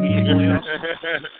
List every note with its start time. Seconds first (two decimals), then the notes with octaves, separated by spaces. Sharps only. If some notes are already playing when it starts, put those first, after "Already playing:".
Already playing: F#3 D#5
0.09 G#2
0.29 C#4